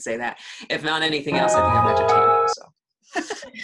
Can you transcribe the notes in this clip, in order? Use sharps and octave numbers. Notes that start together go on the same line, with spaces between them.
F3 D#4 F#4 D#5 G#5
F2 C5 A#5 D#6
A2 B5
G#4 A#4 C5 E5
F#5 E6